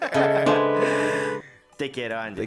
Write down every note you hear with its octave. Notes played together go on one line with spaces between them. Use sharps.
C#3 A4 D#5 E5
G#3 D4 A4 B4 C5